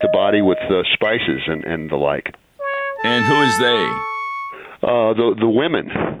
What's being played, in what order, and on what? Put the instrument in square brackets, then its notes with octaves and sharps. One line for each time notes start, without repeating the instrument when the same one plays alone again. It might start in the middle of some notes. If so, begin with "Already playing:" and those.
[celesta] D#5
B6
[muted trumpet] C#5
[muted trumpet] A4 [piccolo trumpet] A5
[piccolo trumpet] C#6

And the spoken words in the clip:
the body with uh, spices and and the like. And who is they? Uh, the the women.